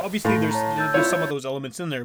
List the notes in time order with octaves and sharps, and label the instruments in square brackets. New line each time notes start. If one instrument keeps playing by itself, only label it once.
[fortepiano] A2 [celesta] F5 B5
[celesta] C#5 A5 A#5
E6 G6 A6
[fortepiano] E4 F4 C#5